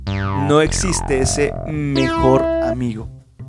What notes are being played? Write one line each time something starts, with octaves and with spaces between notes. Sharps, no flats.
G2
F1
E4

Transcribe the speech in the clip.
no existe ese mejor amigo.